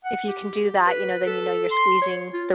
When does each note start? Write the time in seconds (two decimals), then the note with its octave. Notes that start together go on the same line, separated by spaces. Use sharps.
0.05 F#5
0.28 G4
0.87 B4
1.26 A4
1.71 C6
2.02 C#5
2.34 F4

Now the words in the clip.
if you can do that you know then you know you're squeezing the